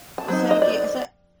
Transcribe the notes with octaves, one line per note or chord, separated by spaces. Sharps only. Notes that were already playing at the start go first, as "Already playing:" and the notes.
A5
F#3 C4 D#4
D#5
D5